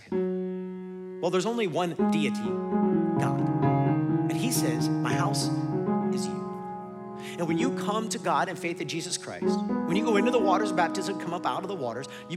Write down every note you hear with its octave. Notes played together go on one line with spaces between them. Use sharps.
F#3
G#3
F#3
G#3
F#3
E3
C#3
D#3
C#3
D#3
E3
D#3
D#3
C#3
D#3
F#3
G#3
F#3
E3
F#3
F#3
G#3
B3
D#4
B3
D#4